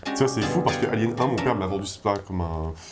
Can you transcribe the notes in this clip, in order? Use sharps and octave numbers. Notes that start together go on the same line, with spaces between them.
G#3 C#4 D4 F#4 G4
B2 D3 G3 B3 F4 G#4
G4 G#4 D5 F5 F#5 G#5
F5
E3 F3
C#4 D4 A#4 E5